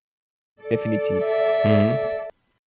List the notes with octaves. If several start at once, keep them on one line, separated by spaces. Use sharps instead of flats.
A4 D5
E5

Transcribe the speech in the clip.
Definitiv. Mhm.